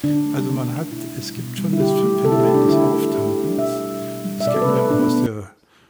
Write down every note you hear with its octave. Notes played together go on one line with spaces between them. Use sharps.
D3 D4
A3
D3
A3
B2 E4
G3
B2
G3
E4
D3 G4
A3
D3 A4
E4
G4
A3
D4
D3 E4
A3
A4
D3 G4
E4
A3
D4
B2 E5
G3
B2
G3
E5
B2 D5
A4
B4
A3
B4
B2 D4
B3